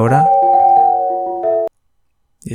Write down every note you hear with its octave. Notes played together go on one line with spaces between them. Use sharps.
A#4 G5
C#5 G5
F4 G5
F#5
F4 G5
G5
A#4 F#5
C#5
F4
F4
A4 E5